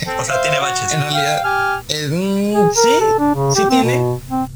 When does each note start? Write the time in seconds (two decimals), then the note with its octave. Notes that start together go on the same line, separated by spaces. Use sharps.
0.06 C4 A4
0.30 C5 E5 F5
0.61 F#4
1.14 F5 G5
1.44 G4 G#5 F6
2.54 G#4
2.77 A#4
3.01 A4
3.19 D4
3.35 C#3
3.56 G4
3.70 C4
3.83 B2
4.30 C4